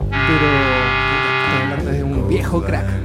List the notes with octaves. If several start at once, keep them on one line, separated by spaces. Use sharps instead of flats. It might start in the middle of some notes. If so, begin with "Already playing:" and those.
C3 C#4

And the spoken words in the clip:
pero puta, estoy hablando de un viejo crack,